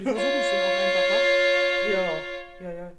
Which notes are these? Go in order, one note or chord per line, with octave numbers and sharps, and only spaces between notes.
F4 C#5